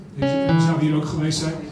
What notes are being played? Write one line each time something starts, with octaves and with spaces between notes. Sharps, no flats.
C#4
E3